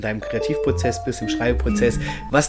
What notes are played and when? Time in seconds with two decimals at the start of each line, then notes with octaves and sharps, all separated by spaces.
0.22 D5
0.41 A4
0.68 F2
0.84 F5
1.22 D#4
1.48 C2
1.69 G#3
1.89 D3
2.08 A5